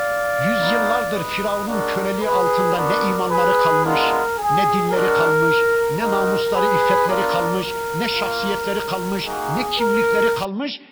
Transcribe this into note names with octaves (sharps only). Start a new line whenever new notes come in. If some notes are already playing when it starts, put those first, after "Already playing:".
Already playing: D5 F5
B3 D#4 F#4
B4 D#5
G#3 D4 F#4 A#4 D5
G#4 B4
B3 D4 F#4 A#4 D5
G#4 B4
G#3 B3 D4 F4 A#4
G#4
G#3 D4 F#4 A#4
G#3 D#4 F#4 A#4
G#4 B4
B3 D4 F4 A#4 D5
A#4
A#3 F4
A#3 D#4 F#4 G#4
A#4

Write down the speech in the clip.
Yüzyıllardır Firavun'un köleliği altında ne imanları kalmış, ne dinleri kalmış, ne namusları, iffetleri kalmış, ne şahsiyetleri kalmış, ne kimlikleri kalmış,